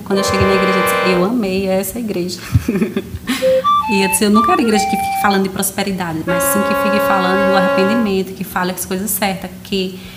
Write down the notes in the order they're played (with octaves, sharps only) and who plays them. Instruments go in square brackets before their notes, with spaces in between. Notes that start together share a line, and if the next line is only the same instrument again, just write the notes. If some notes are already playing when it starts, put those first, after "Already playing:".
[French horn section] G#2 G#3 C4 A#4 B4 D5
[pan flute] C5
D6
A5
D6
A#4
G5
[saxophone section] C#4 C5 C#5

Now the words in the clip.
Quando eu cheguei na igreja, eu disse, eu amei essa igreja. e eu disse, eu não quero igreja que fique falando de prosperidade, mas sim que fique falando do arrependimento, que fale as coisas certas, que